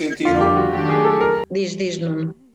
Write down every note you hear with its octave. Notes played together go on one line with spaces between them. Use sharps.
F2 D3 G3 A#3 F4
G4
F#4
D#3 F#3 A3 D4 G4
G#4
A4
A#4